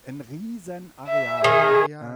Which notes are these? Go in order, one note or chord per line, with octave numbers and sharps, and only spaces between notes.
E5
D#3 G#4